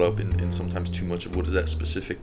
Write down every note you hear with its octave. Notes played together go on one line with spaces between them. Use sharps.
G#2
F2
D#2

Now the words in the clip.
up in, in sometimes too much of what does that specific